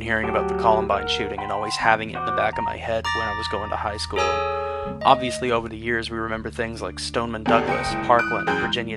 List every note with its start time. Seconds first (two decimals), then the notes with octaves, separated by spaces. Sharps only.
0.23 F#3 G4 F#5 G5 A5
0.92 A#4 F#5 F6
1.38 F#5 G5 B5 C6
2.15 F#4 C5 F#5 D6
2.53 A#5
3.05 A#5 D6 A6 A#6
4.16 G#4 A4 C#5 G#5 D#6 E6
5.01 D#5
7.46 G#1 E2 B2 G4 A4
7.68 F#1 G5 D#6 C#7
8.19 D#6 F#6 D7
8.47 F#2 G#4 G5 G6